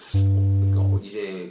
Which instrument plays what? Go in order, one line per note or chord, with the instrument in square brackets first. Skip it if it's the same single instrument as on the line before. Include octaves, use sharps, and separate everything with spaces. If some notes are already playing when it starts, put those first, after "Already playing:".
[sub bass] G2